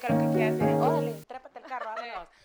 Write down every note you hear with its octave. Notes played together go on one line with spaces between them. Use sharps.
D#3 A#3 C#4
F#4
D#3 A#3 C#4 G#4
A#4